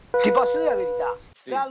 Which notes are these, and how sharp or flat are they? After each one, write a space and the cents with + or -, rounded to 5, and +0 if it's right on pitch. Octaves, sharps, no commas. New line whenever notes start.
B4 -15 F5 +30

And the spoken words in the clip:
Ti posso dire la verità, fra sì.